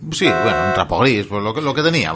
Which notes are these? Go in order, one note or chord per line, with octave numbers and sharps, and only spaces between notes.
F#4 C5 E5